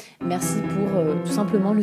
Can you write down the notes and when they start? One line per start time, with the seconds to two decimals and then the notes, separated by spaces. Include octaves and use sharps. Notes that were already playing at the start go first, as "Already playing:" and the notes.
0.21 C3
0.42 E3
0.64 E3
0.85 E3
1.07 F3
1.29 C#4
1.50 C#4